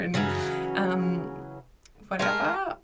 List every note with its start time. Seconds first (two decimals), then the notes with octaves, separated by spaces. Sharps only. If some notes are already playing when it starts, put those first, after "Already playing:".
0.14 C#3 E3 F#3 C#4
2.19 G#3 A3 A#4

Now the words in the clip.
and Mm. um, whatever.